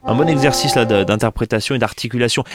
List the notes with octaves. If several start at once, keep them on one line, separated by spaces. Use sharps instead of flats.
A#2 C4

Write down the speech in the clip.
un bon exercice là d'interprétation et d'articulation.